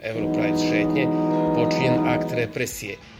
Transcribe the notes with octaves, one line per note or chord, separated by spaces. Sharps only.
E3 F#3 G#3 B3 D#4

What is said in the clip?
Europride šetnje počinjen akt represije